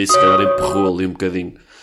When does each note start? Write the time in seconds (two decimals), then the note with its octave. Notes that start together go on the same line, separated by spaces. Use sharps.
0.09 F#4 C#5 D#6
0.23 D#6
0.27 F#4 C#6
0.46 C#5
0.63 F#4